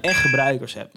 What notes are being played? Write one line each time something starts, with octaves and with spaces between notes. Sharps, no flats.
G#6 D7 E7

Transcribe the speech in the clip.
echt gebruikers hebt.